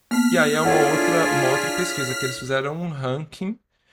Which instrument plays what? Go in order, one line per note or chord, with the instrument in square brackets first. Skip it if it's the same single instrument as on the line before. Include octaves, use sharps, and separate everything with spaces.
[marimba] A#3 B3 [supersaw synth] F6 B6
[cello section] D4 F4 G#4 [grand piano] E4 A4 C#5 [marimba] F#5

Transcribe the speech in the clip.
e aí é uma outra, uma outra pesquisa, que eles fizeram um ranking